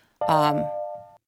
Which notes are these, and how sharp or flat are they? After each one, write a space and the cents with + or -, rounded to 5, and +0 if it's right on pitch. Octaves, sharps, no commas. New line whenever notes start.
D5 +35 F5 +0 A5 +10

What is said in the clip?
ähm,